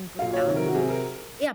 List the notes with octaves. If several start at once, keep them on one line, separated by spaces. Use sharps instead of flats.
A#2 F#3 F5
C#5
C3 D#3 F#3
A#4
F#4
C3 F#3 G#4
A#4